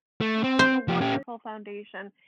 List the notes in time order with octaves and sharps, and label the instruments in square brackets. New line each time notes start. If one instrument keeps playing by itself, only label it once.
[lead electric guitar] A3
C4
[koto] C5
[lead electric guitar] F3 G4
C#4 G4